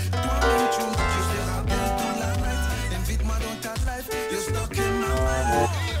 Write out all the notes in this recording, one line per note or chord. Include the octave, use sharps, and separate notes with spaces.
B3 E4
F4 G4 A#4 B4 D5 F#5
E2 A4 C5 E5 F5
G3 B3
A4
G4
C3
A#2 D3 G#5